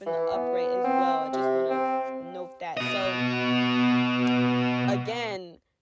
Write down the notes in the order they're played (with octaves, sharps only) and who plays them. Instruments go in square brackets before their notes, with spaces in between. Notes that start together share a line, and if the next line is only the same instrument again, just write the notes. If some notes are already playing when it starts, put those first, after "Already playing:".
[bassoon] E3
B3
C4
C3
C4
[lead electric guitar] B2 D#5